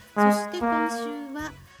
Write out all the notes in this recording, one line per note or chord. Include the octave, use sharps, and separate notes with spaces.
G#3
A#3